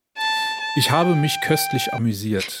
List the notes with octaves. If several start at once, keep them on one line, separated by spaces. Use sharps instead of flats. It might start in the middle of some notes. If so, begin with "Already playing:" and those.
A5
A5
G5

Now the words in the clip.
Ich habe mich köstlich amüsiert.